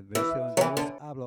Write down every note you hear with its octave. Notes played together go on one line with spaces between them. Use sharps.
E3
F#3
E3
D3